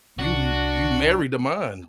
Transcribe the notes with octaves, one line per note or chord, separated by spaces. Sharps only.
C2 D4 F#4